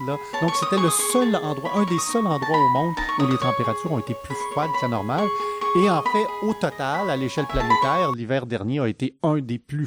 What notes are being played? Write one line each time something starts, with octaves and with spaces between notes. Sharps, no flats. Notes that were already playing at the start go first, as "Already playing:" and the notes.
Already playing: B5
G#4
C#5 A5
C#6
C#5
D#6
G#4 C#6
D#6
G#4 C#6
C#6
G#4 A5
C#5
C#5 B5
C#6
D#4 C#6
D#6
D#4 C#6
D#4
A5
D#4 B5
D#4
D#4 A5
C#6
C#5 D#6
D#6
C#5 C#6
G#4
C#5
C#5
G#4 B5
C#6
C#5 C#6
B5
C#5 B5
G#4
G#4 C#6
G#4
G#4 C#6
D#5
D#5 B5
G#4
G#4
D#5
C#5 B5
C#5
C#5 G#5
E5
G#4 A5
B5
C#5 C#6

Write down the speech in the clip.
Là. Donc c'était le seul endroit, un des seuls endroits au monde où les températures ont été plus froides que la normale. Et en fait, au total, à l'échelle planétaire, l'hiver dernier a été un des plus